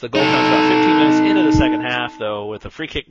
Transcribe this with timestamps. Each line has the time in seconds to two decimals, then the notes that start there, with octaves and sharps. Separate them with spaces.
0.16 D#4 A4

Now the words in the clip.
The goal comes about 15 minutes into the second half, though, with a free kick